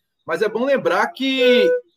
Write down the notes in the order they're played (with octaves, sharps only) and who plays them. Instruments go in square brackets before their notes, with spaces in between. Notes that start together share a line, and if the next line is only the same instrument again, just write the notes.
[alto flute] B4